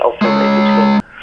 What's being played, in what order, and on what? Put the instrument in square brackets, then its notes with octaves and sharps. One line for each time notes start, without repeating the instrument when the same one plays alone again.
[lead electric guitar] G#3 C#5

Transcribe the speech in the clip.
auf, Firma XY,